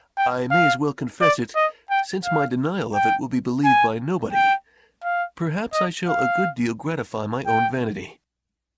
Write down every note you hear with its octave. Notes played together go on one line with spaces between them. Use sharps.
G5
F5
D5
D#5
G5
F5
G5
G#5
G5
F5
D#5
F5
G5